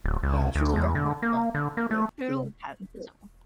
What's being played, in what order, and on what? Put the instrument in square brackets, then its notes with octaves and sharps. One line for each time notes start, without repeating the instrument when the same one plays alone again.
[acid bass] D1
C#2
D2
E2
D3
A#3
D3
A#3
A3